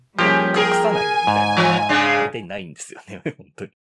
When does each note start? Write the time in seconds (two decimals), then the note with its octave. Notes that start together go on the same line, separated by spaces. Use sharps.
0.19 F3 G3 A#3 C#4 G4 G#4
0.56 G#4 A#4 G5
0.92 G#5
1.27 G#2
1.57 E3 F3
1.89 C#3 G#3 D4